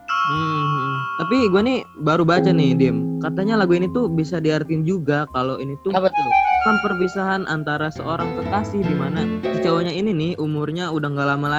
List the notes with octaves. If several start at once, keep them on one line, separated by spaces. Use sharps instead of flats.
C#6 E6 F6 E7
E3 C4 G#4 G5
G#5
G5
F#5
F6
C3
B3 C4 A4
G#2 E4
B2 D3 F3 B3 A4
A3 D4
F#4 C5 C#5 D#5 E5 G5